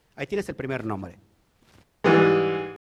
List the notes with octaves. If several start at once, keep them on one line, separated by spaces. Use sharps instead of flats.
G#2 E3 G3 G#3